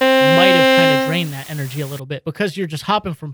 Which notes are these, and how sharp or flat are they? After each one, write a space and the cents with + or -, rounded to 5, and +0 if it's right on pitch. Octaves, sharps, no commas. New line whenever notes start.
C4 +15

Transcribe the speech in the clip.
might have kind of drained that energy a little bit because you're just hopping from